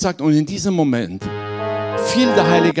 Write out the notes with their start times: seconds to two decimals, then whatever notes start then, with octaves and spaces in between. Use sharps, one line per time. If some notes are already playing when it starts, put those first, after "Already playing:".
1.21 G#2
1.59 A3
1.92 A#4 C5
2.24 G#2 A#3 G#4